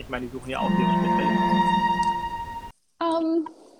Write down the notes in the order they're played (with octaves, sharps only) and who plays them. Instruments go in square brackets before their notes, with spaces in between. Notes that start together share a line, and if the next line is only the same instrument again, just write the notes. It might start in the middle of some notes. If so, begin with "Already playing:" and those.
[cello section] F3 G3 A3 [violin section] A#5